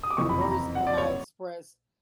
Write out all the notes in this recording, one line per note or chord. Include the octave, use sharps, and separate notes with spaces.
D#6
D6
F#1 F2 C3 E3 C#6
B5
A#5
A#5
F#5
D5
C#5